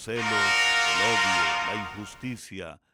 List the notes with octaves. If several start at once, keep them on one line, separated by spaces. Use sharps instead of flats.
D4 D#4 F4 F#4 A#4